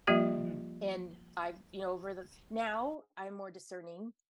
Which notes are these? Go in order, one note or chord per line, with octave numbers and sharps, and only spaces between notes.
F3 G3 A#3 F4 G4 E5